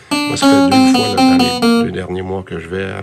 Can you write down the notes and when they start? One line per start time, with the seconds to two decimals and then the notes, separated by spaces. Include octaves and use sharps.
0.12 D4
0.42 C#4
0.72 C4
0.94 B3
1.18 C4
1.40 B3
1.62 A#3